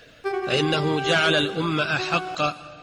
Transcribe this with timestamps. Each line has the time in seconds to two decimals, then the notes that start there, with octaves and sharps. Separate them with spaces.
0.25 G4
0.33 F#4
0.41 G4
1.98 F#4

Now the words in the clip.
فإنه جعل الأم أحق